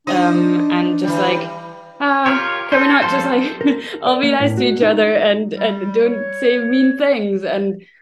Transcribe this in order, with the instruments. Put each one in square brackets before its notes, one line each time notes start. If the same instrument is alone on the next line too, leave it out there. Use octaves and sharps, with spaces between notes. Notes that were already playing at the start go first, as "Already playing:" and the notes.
[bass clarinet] D4 [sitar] D#4 C5 D#5
[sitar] E3 G3
[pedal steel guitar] F4 G4 A#4 C#5
C4 A4 C5
F3 G3 F4 A4 C5
[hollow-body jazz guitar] A#4
D5
A#3
A2
F#4
D#4
[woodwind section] G3
C#5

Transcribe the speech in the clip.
Um, and just like, ah, uh, can we not just like all be nice to each other and and don't say mean things and